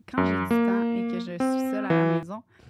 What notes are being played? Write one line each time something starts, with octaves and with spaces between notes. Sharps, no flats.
F#2
A#3
C4
E3